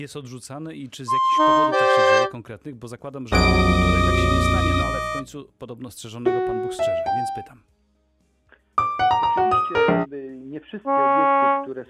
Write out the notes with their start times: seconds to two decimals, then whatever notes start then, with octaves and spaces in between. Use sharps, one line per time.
1.07 C6
1.39 D#4
1.72 G4 C5 D5 G6
3.32 A#1 F2 F#3 D#5 D6 D#6 D7
6.26 F#4
6.79 E5
7.06 G5
8.78 D6
8.99 F#5
9.11 A#5
9.23 A#5
9.37 F#4
9.51 D#6
9.75 A#4
9.88 A#1
10.87 C#4